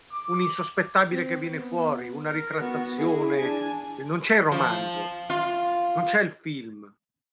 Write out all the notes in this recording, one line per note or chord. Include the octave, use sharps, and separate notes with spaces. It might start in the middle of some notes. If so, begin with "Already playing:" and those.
D6
C4
B3
A#4
B3 F#4
E4 G#4
D4 G#5
F3
F4